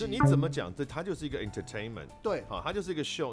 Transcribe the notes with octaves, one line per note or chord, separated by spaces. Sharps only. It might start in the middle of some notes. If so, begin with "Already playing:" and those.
C#3 D4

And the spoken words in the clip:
就你怎么讲，这它就是一个 entertainment。对，好，它就是一个 show。